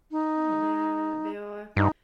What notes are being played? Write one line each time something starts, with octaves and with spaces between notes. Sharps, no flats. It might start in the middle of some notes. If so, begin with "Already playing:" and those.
D#4
G2 D#4